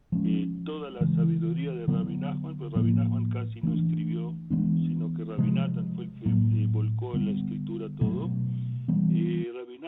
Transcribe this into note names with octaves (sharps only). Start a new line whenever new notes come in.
F3 G#3 C#4
C#3 E3 G#3
D3 F#3 B3
A2 F3 A#3
E3 A3 D4
E3 G#3 B3 D4
C3 F3 G#3
A2 F#3 A#3
D3 G3 B3
B2 F#3 A3
E3 G3 B3